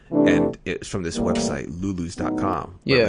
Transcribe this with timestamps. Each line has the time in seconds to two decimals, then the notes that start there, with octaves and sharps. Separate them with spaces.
0.11 C3 E3 A3 D4 G4
1.14 A2 E3 G3 A#3
2.17 A2 F#3 B3 D#4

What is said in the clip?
And it's from this website, lulus.com, where Yeah.